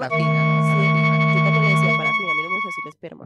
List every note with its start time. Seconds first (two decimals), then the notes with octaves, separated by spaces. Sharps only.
0.12 D#3 A3 C#6